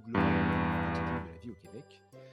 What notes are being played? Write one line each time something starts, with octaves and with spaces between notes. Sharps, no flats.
E2 G2